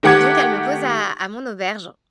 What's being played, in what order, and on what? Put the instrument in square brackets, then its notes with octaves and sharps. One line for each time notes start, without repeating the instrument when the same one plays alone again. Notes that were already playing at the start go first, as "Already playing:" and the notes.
[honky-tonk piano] D#3 A3 G4 F#5 D6 G#6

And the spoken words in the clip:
Donc elle me pose à, mon auberge